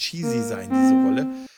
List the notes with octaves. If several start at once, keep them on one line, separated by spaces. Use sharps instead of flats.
A#3
C4